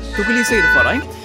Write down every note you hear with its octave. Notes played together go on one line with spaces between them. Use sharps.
B4 A5